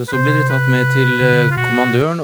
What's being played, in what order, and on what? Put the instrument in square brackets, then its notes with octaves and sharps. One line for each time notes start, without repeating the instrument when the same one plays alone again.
[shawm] B4
[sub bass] C3 [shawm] C5
[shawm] B4
[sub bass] C#3
D3
C#3
[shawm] F4
[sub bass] B2 [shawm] F#4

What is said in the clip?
Og så ble dere tatt med til eh, kommandøren.